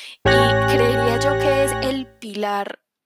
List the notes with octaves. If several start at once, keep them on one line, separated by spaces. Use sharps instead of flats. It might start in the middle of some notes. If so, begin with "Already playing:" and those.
A1 G4 C#5 G#5 F#6 A#6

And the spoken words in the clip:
y creería yo que es el pilar